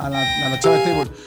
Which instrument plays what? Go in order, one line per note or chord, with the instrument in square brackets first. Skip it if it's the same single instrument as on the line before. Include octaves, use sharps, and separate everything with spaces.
[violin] G5 A#6
[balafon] G4 [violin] F5 G#5